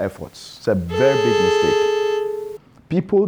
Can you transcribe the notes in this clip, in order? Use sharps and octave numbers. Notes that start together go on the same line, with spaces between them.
G#4 A4